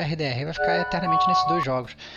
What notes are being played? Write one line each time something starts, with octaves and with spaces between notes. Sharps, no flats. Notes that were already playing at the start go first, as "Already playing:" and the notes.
G#4 D5 F#5 F#6
B5
F#5 C#6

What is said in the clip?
RDR. Vai ficar eternamente nesses dois jogos,